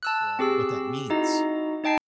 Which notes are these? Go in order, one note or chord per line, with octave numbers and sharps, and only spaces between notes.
A5 E6 F#6
C4 G4 G#4 E6
D#4 E4 F#4 D#5 A#5
D#4 D#5 G5 A5 C7